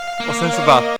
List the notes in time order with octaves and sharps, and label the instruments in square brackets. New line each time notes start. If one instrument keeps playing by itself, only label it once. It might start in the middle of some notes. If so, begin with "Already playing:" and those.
Already playing: [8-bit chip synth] F5
[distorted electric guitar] A#3
[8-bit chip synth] C#5
D#5